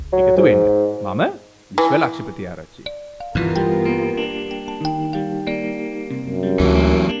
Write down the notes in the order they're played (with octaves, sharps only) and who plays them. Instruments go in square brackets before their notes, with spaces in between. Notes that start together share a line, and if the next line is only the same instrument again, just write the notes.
[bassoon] F#3
G#2
[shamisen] E3
[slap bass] G2 E3 [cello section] B3 F4 A#4
[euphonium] F#2
[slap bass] D2 [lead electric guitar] E3 F#3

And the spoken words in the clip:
එකතු වෙන්න මම විශ්ව ලක්ෂපති ආරච්චි.